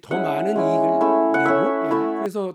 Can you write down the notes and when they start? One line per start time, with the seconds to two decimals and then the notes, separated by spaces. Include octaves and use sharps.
0.11 G#3 C#4 E4 F#5
0.56 G#3 C#4 E4
1.01 A3 C#4 E4
1.34 F#5
1.46 A3 C#4 E4 E5
1.91 A3 E4